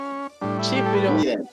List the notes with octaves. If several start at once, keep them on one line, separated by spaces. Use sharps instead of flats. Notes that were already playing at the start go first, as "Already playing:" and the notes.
Already playing: C#4
A2 G3 D4
E4
G4
A4
B4